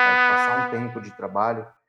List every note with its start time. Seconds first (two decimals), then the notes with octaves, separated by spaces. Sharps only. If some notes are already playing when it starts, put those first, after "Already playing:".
Already playing: B3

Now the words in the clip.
É, passar um tempo de trabalho,